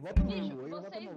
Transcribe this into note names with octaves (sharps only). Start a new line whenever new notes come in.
G3